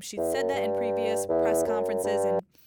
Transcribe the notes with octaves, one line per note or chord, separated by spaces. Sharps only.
E2
F#2
G2
E2
F#2
G2